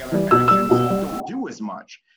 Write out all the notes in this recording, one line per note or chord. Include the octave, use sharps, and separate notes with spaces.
E3 G3
B2 E6
G3 E6
B2
G3